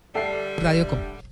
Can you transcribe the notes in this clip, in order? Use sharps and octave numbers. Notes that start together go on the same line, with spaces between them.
D3 G3 A4 E5 F#5 C7